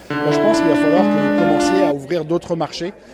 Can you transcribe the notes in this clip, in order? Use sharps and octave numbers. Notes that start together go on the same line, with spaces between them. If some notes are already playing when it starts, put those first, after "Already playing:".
D3
E4
D4
D4
G#3
D4
F4
D4